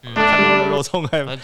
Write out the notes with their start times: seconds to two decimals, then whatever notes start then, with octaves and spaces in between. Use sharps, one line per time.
0.16 A3 D4
0.39 G3